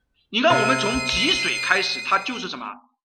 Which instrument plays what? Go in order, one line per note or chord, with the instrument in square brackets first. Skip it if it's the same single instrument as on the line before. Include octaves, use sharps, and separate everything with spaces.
[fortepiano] C3 [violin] C7 D#7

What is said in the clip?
你看我们从集水开始，它就是什么？